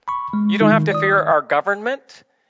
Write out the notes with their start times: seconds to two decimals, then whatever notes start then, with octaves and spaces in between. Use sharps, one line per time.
0.08 B5 C#6
0.33 G#3
0.60 D#3 G#3 D#4 F4
0.72 D#3
0.91 D5 D#6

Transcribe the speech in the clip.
You don't have to fear our government.